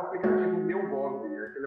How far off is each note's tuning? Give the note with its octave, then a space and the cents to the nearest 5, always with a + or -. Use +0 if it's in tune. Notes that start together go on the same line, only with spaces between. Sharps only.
G#3 +35 F#4 +0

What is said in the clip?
aplicativo MeuGov, aquele